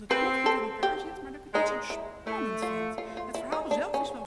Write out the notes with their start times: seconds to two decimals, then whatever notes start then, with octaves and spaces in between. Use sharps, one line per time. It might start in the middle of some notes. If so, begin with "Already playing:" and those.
0.11 C4 B4
0.46 A4
0.83 G4
1.54 G#3 D#4
1.90 E4
2.27 A3 E4
2.62 F4
2.98 F4
3.17 F4
3.34 E4
3.52 D#4
3.71 D4
3.94 C#4